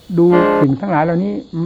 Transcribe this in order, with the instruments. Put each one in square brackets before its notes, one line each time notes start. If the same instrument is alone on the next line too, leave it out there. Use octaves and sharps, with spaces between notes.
[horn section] F3 G#3 D4 G#4 C5